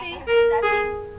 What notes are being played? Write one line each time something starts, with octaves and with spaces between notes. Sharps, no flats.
A#4
G#4